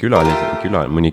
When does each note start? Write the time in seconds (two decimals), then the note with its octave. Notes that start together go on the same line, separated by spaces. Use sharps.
0.15 A#4
0.20 G4
0.25 F4
0.30 A3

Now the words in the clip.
külalise, küla, mõni